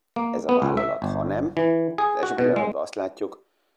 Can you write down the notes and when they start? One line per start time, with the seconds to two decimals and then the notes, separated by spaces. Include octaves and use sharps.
0.16 A#3
0.49 B3
0.62 C#2
0.77 E5
1.02 G1
1.57 E3
1.98 G#4
2.23 F#4
2.38 B2
2.56 G#3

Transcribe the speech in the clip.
ez a vállalat, hanem az első pillanatban azt látjuk,